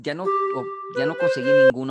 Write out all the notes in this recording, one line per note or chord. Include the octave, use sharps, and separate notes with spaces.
G4
B4
C5
C5